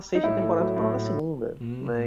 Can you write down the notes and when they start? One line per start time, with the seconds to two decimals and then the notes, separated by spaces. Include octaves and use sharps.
0.15 D#4
0.23 A2 E4
0.42 A3
0.59 F#3
0.76 A2
0.95 A2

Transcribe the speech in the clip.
sexta temporada, tu parou na segunda, uhum, né?